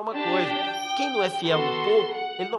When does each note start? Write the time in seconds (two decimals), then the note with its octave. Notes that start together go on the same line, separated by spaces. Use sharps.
0.14 D4 G4 A5
0.48 G5
0.82 G5
1.48 B3 F#4 A4 C6
2.14 F#5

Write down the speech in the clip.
uma coisa: quem não é fiel no pouco, ele não